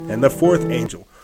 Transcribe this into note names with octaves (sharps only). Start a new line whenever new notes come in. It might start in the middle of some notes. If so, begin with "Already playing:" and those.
Already playing: E3
G3
E1
E2 A4
E3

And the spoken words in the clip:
And the fourth angel